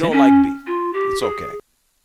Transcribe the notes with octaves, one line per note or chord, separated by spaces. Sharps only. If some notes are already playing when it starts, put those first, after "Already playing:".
C#4
F4
G4
G#4